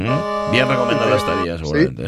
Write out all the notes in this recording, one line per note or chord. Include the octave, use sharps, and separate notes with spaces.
G#3 D5